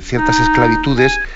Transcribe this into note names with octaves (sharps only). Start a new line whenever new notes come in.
D#4
G#5